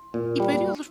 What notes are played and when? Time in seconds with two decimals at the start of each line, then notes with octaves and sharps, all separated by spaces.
0.14 A#2
0.40 G3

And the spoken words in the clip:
Η περίοδος